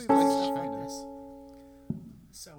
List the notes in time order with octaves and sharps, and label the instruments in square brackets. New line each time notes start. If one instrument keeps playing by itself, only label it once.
[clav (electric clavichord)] C#4 A4